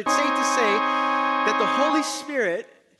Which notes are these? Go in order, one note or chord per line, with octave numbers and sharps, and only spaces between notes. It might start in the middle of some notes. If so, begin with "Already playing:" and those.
C4 D#4 C#5 G#5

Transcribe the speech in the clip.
it's safe to say that the Holy Spirit